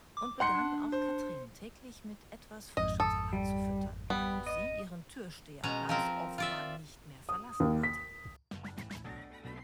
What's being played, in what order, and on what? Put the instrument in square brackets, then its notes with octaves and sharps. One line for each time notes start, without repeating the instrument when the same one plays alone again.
[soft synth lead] D6
[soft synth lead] D#4 [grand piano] F#5 C6 C#7
[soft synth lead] D4
[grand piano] C5
[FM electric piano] G#1 F2 G#2 [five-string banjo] D#5
[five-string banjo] A4 [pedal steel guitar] D#6
[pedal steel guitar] G3
[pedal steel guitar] G3 [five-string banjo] B3
[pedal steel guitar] D#5
[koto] B2 G#3 C#4 A#5
F3 C4 A#4
F4 D5 E5
[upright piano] D#6
D#2
B6